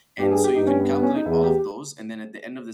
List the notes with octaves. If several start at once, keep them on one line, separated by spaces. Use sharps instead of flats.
G2 G4
G#4
G4
G2 D#4
C#4
B3
B3
C#4
D#4
E2 E4
G4